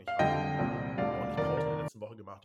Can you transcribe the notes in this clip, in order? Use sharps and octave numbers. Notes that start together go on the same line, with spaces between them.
F5
F2 D3 G3 D#5 G5
C2 A#2 G3
D2 D3 G3 D5 F5
F2 C3 D#3 A#4 D5
A#4 D5